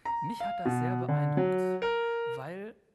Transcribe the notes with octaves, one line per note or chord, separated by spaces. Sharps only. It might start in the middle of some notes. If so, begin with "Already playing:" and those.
A#5
F5
B2
D3
F#3
A#4